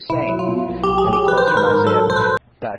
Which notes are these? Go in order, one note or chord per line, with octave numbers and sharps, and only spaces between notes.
B1 E4
F#3
F4
B2
B1
G4
B1
G#4
F#3
G4
A#1 B4
C5
D#3 B4
A#4
G#2
F#3 A4
A#1 C5
B4